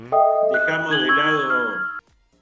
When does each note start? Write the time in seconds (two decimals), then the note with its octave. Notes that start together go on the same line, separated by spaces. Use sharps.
0.12 A4 D#5 E5 G5 D#6
0.54 F#6
0.90 D#4 G#6 F#7 G7
1.09 C#6 E6 G#6
1.50 F6